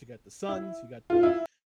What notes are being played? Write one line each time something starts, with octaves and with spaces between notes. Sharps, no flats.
E4
F4
E4